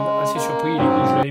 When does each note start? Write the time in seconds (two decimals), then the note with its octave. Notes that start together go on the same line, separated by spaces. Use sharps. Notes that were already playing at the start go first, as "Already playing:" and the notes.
Already playing: C#3 G#3
0.35 A#3
0.78 G#2 F#3 C4 C#4